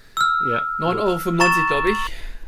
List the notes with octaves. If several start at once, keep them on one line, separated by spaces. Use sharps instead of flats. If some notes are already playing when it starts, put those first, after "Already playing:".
E6 F6
A#5 C#6 A6 E7